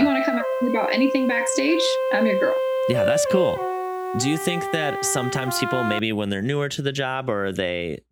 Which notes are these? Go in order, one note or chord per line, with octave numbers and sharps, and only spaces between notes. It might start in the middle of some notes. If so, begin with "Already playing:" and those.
Already playing: E5
C5
C5
D5
C5
F#4
G4
F4